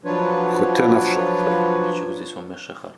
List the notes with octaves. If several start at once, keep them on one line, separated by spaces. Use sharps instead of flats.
F3 F#3 D4 F4 B4 C#5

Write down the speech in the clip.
хотенавшо. Для чего здесь он мешахар?